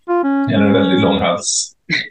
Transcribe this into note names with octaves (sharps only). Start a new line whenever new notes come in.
F4
C#4
C#4